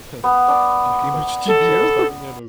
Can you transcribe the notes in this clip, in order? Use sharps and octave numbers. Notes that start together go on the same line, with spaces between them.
B3
D4
A4